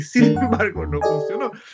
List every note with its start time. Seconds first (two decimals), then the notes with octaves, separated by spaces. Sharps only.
0.19 D#3 A3 D4 A#4
0.35 F#2 F#5
0.76 D#2
1.01 G4 A4 D5 D#5 G#5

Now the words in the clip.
sin embargo no funcionó,